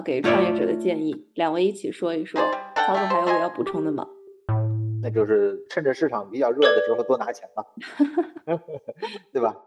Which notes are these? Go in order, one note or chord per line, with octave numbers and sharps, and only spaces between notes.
A3 F4 C#5 D5 E5
D#4 G#4 C5 D5
G3
D4 A4 F#5 G5
A3 G4
C5
A3 C5 D#5 G#5
G4
A2
A4 B4 D5 D6 G#6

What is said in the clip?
给创业者的建议，两位一起说一说。曹总还有要补充的吗？那就是趁着市场比较热的时候多拿钱吧，对吧？